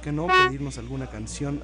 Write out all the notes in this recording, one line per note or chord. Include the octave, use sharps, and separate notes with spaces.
F#4